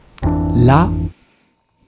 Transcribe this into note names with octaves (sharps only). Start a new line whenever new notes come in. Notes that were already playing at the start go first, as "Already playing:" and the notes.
G#1 F2 E3 D4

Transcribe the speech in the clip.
Là,